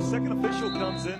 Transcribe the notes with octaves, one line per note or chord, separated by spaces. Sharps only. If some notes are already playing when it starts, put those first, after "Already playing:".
Already playing: C2 C3 E3 E4
G4
E4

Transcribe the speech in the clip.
Second official comes in.